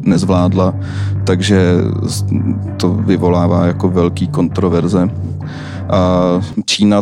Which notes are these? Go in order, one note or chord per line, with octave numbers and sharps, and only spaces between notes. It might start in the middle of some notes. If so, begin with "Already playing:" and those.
Already playing: D3
G2 C4
C#4
C4
D3 C#4
G2
D3
G2
D3
G2
D3
G2 D4
D3
G2
D3 C#4
F#2
D3
F#2
D3
F#2
D3 C4
F#2 C4
D3 B3
A#3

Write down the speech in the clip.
nezvládla takže to vyvolává jako velký kontroverze. Čína